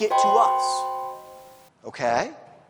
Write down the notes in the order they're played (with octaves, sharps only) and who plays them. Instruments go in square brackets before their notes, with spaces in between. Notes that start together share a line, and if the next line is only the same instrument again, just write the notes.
[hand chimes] F#4 C5 D#5 G5 B5 C6